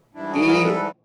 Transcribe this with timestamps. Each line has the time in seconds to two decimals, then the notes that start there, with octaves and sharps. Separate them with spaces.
0.15 G#2 E3 G3 D4 E4
0.30 F#4 G#4
0.47 G#4 A#4
0.64 A4 B4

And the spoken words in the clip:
e